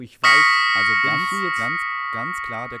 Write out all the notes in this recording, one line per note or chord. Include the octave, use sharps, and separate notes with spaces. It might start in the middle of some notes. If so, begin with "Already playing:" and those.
C#6 D#6 F6 A#6 B6 C#7